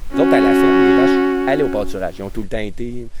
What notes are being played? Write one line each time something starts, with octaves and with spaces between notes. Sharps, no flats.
C#4 F#4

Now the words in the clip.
Nous autres, à la ferme, les vaches allaient au pâturage. Ils ont tout le temps été.